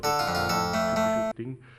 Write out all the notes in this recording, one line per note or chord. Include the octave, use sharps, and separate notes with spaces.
D3 A4
F4
F2
F4
F2 A4
A3
A3